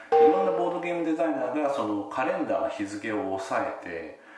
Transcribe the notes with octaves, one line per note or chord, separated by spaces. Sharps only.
A#4 G5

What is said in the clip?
いろんなボードゲームデザイナーがそのカレンダーの日付を押さえて